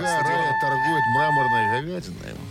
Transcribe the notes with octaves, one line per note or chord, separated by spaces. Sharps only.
G#5
A5